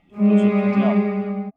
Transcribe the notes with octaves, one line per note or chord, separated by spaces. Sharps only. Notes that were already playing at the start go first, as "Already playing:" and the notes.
G3 G#3